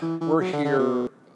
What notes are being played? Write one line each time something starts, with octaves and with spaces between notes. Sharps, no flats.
E3
E3
F#3
D3
D3
B2